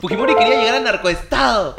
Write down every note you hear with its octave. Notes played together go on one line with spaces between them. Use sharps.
A#4
C5
A4
F5
A4